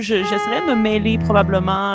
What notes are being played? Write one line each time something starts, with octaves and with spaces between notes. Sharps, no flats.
G#4
E2